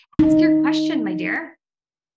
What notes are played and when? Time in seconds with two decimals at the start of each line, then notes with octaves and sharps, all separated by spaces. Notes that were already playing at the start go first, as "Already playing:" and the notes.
0.19 D#4